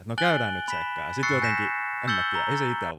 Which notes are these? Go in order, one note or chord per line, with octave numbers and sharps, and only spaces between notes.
G#5 F#6 A6 D7 F#7 G7
B5 B6 E7
C#6 E6 F#6 A6 C7 C#7
G#5 G6 A#6 B6 E7
E6 G6 A6 C#7 F#7 G7
A#5 G7